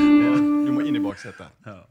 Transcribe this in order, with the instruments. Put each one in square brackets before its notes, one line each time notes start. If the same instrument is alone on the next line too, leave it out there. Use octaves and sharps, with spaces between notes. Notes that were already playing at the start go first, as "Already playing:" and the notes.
Already playing: [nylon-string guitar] D4